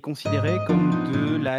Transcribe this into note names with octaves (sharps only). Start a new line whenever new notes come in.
G#2 D#5
D#5
F3 B3 D4 F4
D#4
A#2 D#4
D4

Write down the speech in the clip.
considéré comme de la